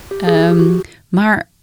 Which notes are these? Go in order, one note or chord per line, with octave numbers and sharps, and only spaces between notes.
G4
G#4
G4
F#4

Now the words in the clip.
Um, maar